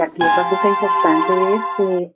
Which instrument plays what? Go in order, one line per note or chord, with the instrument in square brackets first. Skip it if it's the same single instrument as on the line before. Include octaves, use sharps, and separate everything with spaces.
[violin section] G4 F5 A5 [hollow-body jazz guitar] G#5 [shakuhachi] C6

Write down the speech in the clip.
aquí otra cosa importante es que